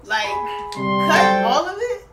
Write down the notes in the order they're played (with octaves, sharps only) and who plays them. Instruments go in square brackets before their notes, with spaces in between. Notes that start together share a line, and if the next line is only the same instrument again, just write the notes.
[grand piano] G#4 B5
[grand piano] C3 [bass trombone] G3 [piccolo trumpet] C6
[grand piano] F#3 C5 [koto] A4 G5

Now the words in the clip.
Like, cut all of it.